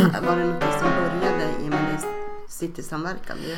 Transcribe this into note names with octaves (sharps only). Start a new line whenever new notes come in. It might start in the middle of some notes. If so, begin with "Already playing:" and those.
B3 F4
D3 G3 C#4 D4 A4
C3 G#3 C#4 F4 C#6 F6
B3 F#4 G#4
D#3 F#3 F#4
G#4